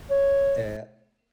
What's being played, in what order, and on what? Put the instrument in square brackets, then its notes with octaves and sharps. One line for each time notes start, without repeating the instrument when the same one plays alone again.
[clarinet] C#5